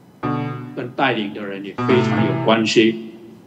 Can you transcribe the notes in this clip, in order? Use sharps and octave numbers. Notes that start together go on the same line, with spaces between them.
B2 D3
B2
A2 C3
C3 E3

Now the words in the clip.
跟带领的人也非常有关系，